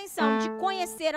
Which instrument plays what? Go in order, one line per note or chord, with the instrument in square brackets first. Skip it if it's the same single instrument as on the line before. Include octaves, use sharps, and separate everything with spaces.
[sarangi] A3